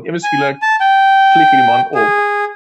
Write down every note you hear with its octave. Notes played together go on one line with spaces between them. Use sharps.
G#5
A5
G5
G#4